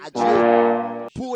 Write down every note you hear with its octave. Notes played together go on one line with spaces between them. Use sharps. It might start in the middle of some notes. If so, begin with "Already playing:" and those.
G2 A#2